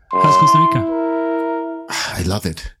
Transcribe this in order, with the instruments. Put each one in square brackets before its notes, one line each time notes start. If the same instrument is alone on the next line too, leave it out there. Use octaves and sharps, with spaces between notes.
[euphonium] F#2 [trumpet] C6
[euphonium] E4
[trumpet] A#4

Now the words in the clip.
How's Costa Rica? I loved it.